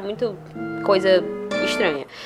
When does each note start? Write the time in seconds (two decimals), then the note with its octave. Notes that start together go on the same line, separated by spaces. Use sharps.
0.16 D#3
0.55 A2 F5
1.11 G3 B3 G#4
1.51 B1 D#3 A3 D5 F6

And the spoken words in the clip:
Muito coisa estranha.